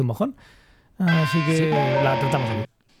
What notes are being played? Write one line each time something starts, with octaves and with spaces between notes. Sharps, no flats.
E5 C6 G6
A3 F4 D5 G#5
C#5 A#5